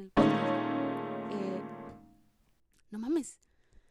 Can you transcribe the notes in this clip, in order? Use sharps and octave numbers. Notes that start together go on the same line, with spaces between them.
A#2 D#3 G#3 A3 C#4 D#4